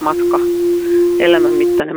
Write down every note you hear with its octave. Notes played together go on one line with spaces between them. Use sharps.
F4
F4